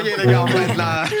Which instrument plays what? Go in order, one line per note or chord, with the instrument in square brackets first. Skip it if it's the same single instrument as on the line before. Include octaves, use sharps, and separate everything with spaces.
[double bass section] B2 B3 [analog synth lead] F#4
[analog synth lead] F#4
[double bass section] A2